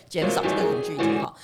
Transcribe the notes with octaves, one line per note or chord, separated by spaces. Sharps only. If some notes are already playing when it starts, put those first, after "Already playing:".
C3 F3 F#3 A#3
F#2 D#3 E3 F#3 G3
G#4
G#2 D3 E3 C#4 F#4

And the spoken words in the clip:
减少这个很具体哈。